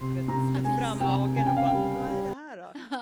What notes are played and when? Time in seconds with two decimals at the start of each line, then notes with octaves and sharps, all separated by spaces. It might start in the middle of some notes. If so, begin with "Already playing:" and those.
Already playing: C3 C6
0.28 C3 A#5
0.65 G#3 G#5
1.00 C3 G5
1.36 C#3 G#5
1.47 G5
1.57 F5
1.67 G5
1.72 G3
2.08 G3